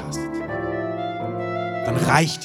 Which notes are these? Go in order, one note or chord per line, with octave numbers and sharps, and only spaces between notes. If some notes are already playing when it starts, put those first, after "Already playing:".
Already playing: D2 D3 A3 C4
E4
E4
E5
A2 F3 A3 E4 G4 D5
D5
E5
F5
A2 F3 A#3 E4
E5
F5
E5
E2 D3 F3 F4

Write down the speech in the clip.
hast, dann reicht